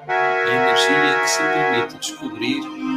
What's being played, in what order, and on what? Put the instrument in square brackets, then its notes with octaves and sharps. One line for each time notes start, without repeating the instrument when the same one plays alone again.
[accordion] F#4 A#4 E5 F#5 G#5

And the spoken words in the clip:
a energia que se permite descobrir